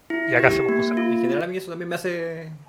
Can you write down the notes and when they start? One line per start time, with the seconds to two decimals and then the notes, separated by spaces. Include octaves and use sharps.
0.10 E4
0.39 G4
0.69 A#3
0.97 F4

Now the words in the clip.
y acá hacemos cosas. En general a mí eso también me hace,